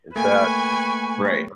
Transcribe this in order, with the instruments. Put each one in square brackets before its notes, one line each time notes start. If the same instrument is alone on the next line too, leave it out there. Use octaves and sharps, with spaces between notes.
[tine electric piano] A3 A#3 G5 [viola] B4 C#6 [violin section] G#5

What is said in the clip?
Is that right?